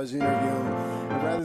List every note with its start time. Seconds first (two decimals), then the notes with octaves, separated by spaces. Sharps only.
0.20 A2 G3 A#3 F5
0.65 A#2 F3 A3 C4
1.09 A2 A3 C4 G5
1.20 F5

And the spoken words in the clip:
was interviewing him, and rather